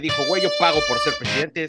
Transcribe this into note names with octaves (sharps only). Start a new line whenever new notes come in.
D5
G#3 C4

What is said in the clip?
Dijo, güey, yo pago por ser presidente.